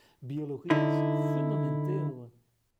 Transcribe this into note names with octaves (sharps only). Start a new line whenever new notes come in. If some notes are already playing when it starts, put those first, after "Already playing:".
D3 D#4 E4